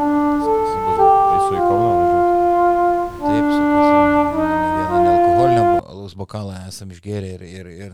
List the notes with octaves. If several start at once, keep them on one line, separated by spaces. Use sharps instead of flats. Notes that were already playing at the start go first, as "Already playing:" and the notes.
Already playing: D4
A4
G4
F4
D4
D#4
F4